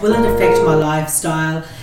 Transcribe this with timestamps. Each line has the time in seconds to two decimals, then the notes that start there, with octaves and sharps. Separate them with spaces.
0.10 A#2 A#4
0.41 G#3 A#4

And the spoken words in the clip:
Will it affect my lifestyle?